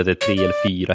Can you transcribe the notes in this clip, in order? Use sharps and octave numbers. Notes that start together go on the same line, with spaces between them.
C#5
D5